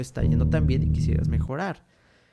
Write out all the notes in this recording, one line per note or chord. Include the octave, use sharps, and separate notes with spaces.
D1 D#2